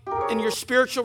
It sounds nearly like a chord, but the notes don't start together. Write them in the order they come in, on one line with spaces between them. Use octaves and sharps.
G4 A#4 G#4 C#5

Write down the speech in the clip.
and your spiritual